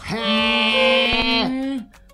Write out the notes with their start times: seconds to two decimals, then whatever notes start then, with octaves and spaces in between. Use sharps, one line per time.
0.19 D5
0.73 C5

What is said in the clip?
へえ。